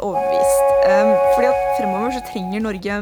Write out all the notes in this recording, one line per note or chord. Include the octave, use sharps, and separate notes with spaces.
C#5 F#5 G#5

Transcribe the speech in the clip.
overbevist. Um, fordi at Fremover så trenger Norge